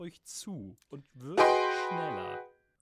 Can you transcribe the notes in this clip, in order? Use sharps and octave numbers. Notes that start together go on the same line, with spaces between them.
F#4 G#4 B4 D#5 G5 C6